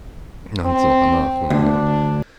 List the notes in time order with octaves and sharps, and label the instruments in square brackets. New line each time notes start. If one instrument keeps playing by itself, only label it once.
[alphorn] C4
[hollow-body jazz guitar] D2 [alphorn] D4